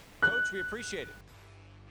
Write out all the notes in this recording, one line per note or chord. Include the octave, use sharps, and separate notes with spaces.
F#6